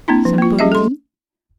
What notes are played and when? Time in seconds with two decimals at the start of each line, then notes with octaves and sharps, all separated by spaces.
0.08 A#3 C4 D4 E4
0.25 F3
0.38 A#3 F4
0.59 G3 C#4 G4 G#4 D#5 E5
0.72 A4 C6